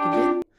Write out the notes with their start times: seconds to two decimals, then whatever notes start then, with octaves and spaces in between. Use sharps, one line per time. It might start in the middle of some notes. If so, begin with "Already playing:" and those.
Already playing: D4 G4
0.12 C4 F4 D5